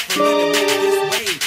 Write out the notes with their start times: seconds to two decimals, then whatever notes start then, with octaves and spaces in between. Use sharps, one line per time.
0.16 D4 G#4 D5 D#5 A#5 D6
0.53 G4 A5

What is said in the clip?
but then it went this way.